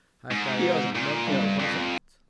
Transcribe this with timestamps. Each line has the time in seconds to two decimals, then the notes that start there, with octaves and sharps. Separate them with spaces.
0.31 G#2
0.95 A#2
1.27 G2
1.59 F2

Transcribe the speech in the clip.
Hækkaði já, mörgundur prosent